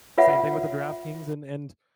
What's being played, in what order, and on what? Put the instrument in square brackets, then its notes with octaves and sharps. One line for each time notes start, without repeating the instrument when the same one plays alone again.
[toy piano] F4 B4 C#5 E5 F#5